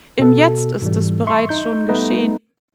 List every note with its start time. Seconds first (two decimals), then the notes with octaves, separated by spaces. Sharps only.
0.19 B2 A4
0.82 G#2 E3 G3
1.27 E5 C6 C#6
1.49 D#4 G6
1.89 G3 A3 B3 D#4 B4 D#5